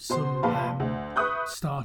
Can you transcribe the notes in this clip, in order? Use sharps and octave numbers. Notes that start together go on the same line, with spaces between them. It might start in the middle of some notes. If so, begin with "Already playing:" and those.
B2 C5 C6
F1 A#2 B4 F5 A5 B5
D2
B4 E5 C#6 D#6 F#6 G6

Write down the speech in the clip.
some um, Star